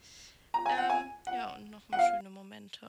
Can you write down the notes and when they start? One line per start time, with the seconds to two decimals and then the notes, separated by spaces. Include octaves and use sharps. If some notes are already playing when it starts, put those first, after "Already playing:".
0.54 A#5
0.66 G#5
0.78 F#5
0.90 G#5
1.27 F#5
1.93 F#5
1.99 F5